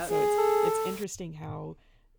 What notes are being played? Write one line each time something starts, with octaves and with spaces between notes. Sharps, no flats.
G#4
A4